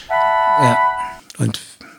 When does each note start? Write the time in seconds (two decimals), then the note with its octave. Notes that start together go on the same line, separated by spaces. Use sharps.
0.11 E5 F#5 A5 B5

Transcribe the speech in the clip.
Ja. Und